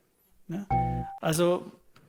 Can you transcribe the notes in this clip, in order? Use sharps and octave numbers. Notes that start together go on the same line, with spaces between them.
B1 B2 F3 G5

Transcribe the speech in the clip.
Ja? Also,